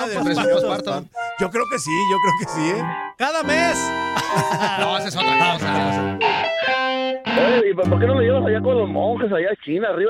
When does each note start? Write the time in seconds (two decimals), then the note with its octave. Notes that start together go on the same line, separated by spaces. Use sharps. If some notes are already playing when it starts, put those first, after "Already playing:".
0.19 D4
0.44 C5
1.16 A#4 F5
1.57 D6
1.89 B5
2.44 G#3 F4 A#4 C5 C#5 A5
2.77 D4 G4 G5 G#5 B5 C6
3.43 F2 C3 E4 A#4 G5 B5
4.29 G4 D#5 A#5 C6
4.77 G3 D#5 G5
5.21 A4
5.61 G2
6.22 G#4 F5 G5 A5 A#5
6.44 E5
6.63 C5 G5
7.27 A3 A#3 C4
7.83 G2 F4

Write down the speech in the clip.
Ah, depresión posparto. Yo creo que sí, yo creo que sí, ¿eh? Cada mes. No, esa es otra cosa. Oye, ¿y por qué no lo llevas allá con los monjes, allá a China, arriba